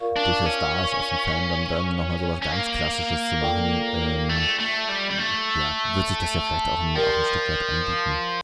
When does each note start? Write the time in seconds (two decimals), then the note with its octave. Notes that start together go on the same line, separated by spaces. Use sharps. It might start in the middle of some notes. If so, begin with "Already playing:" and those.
Already playing: F4 A#4 D5 F5 C#6
0.16 D4
0.46 C#4
2.42 C#4
2.52 A#3
3.41 F4 A4 D5 G5
4.29 A3
4.59 A3
4.89 G3
5.10 G3
5.19 A3
6.95 F3 G4 A#4 D5 G5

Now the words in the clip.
durchaus da ist aus dem Fandom, dann nochmal sowas ganz Klassisches zu machen, ähm, ja, wird sich das ja vielleicht auch ein, auch ein Stück weit anbieten.